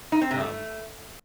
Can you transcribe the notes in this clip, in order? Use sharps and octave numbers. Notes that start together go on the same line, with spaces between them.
D#4
C4
C3
A3